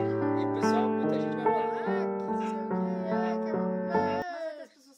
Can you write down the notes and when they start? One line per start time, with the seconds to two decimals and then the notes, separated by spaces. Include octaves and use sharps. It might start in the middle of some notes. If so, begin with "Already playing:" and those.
Already playing: A2 F#3 G4
0.21 D4
0.63 A3
1.03 D#3
1.45 A#3 A4
1.86 G3
2.28 A3
2.71 F#3
3.11 A3
3.54 F#3
3.94 G1 A4